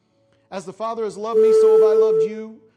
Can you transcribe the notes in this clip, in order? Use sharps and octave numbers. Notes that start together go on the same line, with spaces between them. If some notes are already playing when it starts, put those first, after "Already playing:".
A4